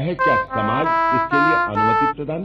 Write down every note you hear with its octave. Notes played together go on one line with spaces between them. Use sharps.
C5
C4
E4
F4
A4